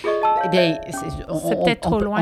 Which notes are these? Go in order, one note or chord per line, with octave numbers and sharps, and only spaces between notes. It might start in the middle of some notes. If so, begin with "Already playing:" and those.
F4 G#4 A4 D5 D#5 C#6
D#5 A5 E6
C#5 F5
C#5 D5 E5
C#4 D6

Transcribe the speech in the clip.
Eh bien, c'est peut-être trop loin.